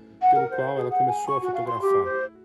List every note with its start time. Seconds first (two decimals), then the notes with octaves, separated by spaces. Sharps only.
0.21 F#5
0.35 A#4
0.50 C5
0.76 G#4
0.90 F#5
1.07 G#5
1.28 C#6
1.41 F#4
1.54 F5
1.67 C6
1.81 G4
2.04 C5